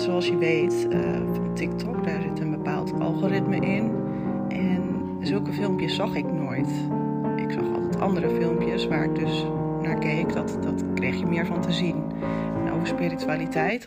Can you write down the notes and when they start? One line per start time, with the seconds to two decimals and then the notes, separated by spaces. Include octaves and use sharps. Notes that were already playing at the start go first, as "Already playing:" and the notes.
Already playing: A#2 D#4
0.27 A#2
0.61 A#2
0.93 A#1
1.27 A#1
1.60 A#1
1.93 G3
2.26 D#3
2.60 F#3
2.93 D#3
3.26 C3
3.59 G1
3.93 G3
4.25 G1
4.58 F#2
4.92 F#2
5.25 D3
5.58 F#3
5.91 F#3
6.24 C4
6.58 D3
6.91 A3
7.24 A3
7.57 A#2
7.90 A#1
8.24 A#3
8.57 A#1
8.90 D#3
9.23 D#3
9.56 D#3
9.90 A3
10.23 F#1
10.56 F#2
10.89 F#3
11.23 A3
11.55 A1
11.89 A1
12.22 A1
12.55 A2
12.88 C4
13.22 C4
13.55 G4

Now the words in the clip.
zoals je weet uh, van TikTok, daar zit een bepaald algoritme in. En zulke filmpjes zag ik nooit. Ik zag altijd andere filmpjes waar ik dus naar keek. Dat, dat kreeg je meer van te zien. En over spiritualiteit